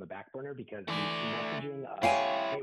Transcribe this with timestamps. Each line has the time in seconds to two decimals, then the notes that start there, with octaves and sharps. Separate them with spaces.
0.88 E3 A3 D5
2.03 E4 G4 C#5 F5 G5 G#5